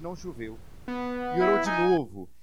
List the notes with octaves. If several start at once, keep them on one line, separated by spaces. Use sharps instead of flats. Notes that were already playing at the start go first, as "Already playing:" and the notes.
B3
E4
D#4 G#5